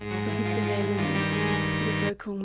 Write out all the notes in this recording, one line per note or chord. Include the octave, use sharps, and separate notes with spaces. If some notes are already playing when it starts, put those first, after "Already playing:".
Already playing: G#2
F#3
E3
F3
F3
E3
G2 D#3 F3
G3
G#3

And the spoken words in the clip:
so Hitzewellen die Bevölkerung